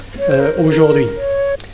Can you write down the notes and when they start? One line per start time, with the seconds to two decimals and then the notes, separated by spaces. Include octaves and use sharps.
0.19 C#5
0.29 C5
0.40 A#4
0.65 A#4
1.17 C#5